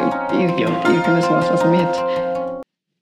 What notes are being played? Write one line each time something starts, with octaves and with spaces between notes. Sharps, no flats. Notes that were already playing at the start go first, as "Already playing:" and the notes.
Already playing: F3 C4 C#4
D#4
F3
C4
F3
D#4 F4
F3
C4
F3
D#4
F3
C4
F3
C#4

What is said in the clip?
äh, irgend, ja. irgendwas. Also mir hat